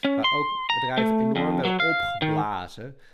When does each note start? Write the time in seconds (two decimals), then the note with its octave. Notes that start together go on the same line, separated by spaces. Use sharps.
0.05 C#4
0.24 C6
0.70 A#5
0.98 A3
1.36 F2
1.65 F#3
1.80 F5
2.22 D#3